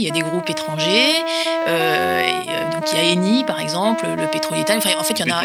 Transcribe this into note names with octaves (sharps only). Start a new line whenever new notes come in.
E4
D#4
D#4
E4
E4
F#4
E4
D#4
D#4
E4
D#4
D#4
D#4